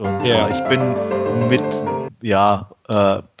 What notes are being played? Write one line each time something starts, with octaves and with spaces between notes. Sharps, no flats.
G2 F5
D3 A5
C4 A#5
C4 F5
G2 E5
G2 D5
A3 D5
G2 C5
D3 C5
A3 C5
D3
C5
A3
C3 A#4